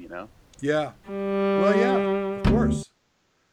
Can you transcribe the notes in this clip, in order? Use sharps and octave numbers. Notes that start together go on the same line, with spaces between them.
G3
D2 B3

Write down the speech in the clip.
You know. Yeah. Well, yeah, of course.